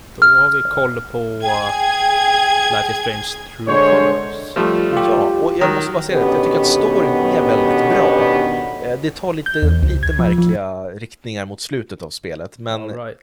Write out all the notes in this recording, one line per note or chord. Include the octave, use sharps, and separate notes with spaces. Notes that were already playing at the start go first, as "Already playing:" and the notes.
F6
G#4 G5 G#6
D3 G#3 C5 C#5
F3 G3 A3
F4 G4
D#3 F#3 A#5
B2 D3 D#3 B3 C#4 G4
G6
E2
C#2
G#6
F3
F3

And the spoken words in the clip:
Då har vi koll på Life is Strange True Colors. Ja, och jag måste bara säga att jag tycker att storyn är väldigt bra. Eh, Det tar lite, lite märkliga riktningar mot slutet av spelet, men right.